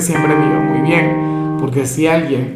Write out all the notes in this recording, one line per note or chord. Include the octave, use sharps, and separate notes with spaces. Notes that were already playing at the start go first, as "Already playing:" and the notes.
D#3 G4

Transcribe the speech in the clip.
siempre me iba muy bien, porque si alguien